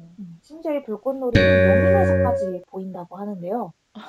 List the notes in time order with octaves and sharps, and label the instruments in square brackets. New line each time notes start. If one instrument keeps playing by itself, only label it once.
[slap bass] F#2 [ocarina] C#5